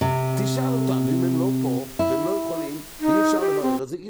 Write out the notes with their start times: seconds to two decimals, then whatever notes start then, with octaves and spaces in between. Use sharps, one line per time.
0.01 C3
1.99 E4
3.00 D#4
3.41 G4
3.62 C4